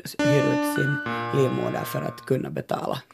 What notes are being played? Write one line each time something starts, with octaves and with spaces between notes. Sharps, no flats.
D4
F#6
A#2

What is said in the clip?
hyr ut sin livmoder för att kunna betala.